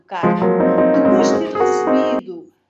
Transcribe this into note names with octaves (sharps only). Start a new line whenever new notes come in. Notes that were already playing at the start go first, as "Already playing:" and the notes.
F3 G#3
F#3 A#3
C4 D#4
C4 D#4
C#4
G#3 C4
F#4 A#4
G#4 C5
G#4
F#4 A#4
C4 D#4